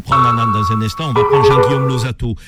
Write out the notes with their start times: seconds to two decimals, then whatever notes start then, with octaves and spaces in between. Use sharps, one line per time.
0.12 C#6 E6
1.16 G#4 B5 D6
1.29 G#4
1.33 A5 C#6
1.42 G#4
1.51 B4 B5 D6